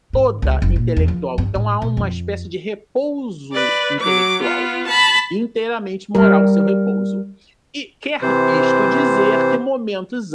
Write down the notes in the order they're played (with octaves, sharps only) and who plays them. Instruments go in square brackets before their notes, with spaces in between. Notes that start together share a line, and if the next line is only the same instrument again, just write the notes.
[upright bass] G#2
C#2
F#1
A#2
E2
F3
G2
A2
B2
F2
[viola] B4 D5
F#3 D6
B3 F4
A5 B5
[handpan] G3 A#4
[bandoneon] C3 E3 C5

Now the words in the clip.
toda intelectual. Então há uma espécie de repouso intelectual. Inteiramente moral seu repouso. E quer isto dizer que momentos